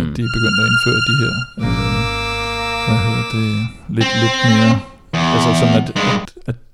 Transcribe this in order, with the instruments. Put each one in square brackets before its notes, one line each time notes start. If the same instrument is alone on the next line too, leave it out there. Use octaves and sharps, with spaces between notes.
[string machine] F6
[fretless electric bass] G#1 D#3 C#4 [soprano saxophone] A#3 [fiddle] D6 E6
[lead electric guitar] C4
E2
G2 G#3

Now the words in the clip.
Mm. de begyndte at indføre de her... Øh, hvad hedder det? Lidt, lidt mere... Altså sådan, at, at, at